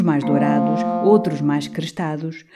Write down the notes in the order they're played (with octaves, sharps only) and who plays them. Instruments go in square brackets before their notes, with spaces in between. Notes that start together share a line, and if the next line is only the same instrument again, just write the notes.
[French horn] F3 [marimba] A3 A#3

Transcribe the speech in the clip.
mais dourados, outros mais crestados,